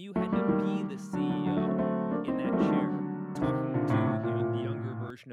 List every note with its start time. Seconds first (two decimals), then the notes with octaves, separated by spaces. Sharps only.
0.16 F#3 A3
0.32 G3 A#3
0.48 D#3 G3
1.13 D3 F#3
1.30 D3 F#3
1.46 D3 F#3
1.57 F#3 A3
1.67 A3 C4
1.79 A3 C4
2.11 A#3 D4
2.28 C4 D#4
2.45 G3 A#3
2.52 F#3 A3
2.60 D#3 G3
2.68 D3 F#3
3.35 D3
3.42 C3 D#3
3.74 A#2 D3
3.90 A2 C3
4.07 A2
4.23 A#2
4.40 A#2